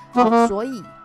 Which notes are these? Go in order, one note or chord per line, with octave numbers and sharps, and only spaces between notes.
B3
A3
A#3